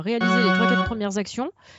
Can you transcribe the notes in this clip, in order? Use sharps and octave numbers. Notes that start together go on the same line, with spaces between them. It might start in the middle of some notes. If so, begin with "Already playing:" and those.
F#3 C#5 F#5 C#6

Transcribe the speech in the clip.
réalisé les 3-4 premières actions,